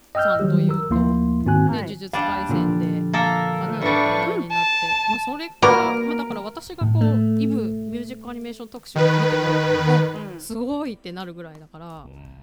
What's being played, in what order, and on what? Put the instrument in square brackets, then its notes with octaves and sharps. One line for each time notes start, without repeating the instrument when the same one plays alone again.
[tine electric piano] D#5 G5 E6 F6 G6
D#3 F#3 G3 G4
A#4 E6
D2 F3 A#3 E4 C6
G#2 D#3 C4 F#4 G#5 F#6
[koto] G3 D4 [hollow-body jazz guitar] F5
[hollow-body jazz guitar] A#2 D3 F3
[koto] A#3 A4 A#4
[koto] A2 G3 [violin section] D4 B4 C#6
[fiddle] A5
[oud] A#3 [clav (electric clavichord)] F#4 B4 D5 [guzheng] A#4
[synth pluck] A2
A3
[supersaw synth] D#3 B4